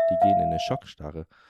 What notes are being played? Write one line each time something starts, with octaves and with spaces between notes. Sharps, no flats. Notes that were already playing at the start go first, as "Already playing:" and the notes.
Already playing: E5
F5